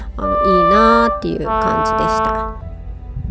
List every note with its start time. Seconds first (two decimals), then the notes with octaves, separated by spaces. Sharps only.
0.22 D5
1.47 A3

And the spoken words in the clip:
あのいいなーっていう感じでした。